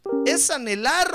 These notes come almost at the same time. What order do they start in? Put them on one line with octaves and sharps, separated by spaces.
G4 A#4 C#4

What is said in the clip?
es anhelar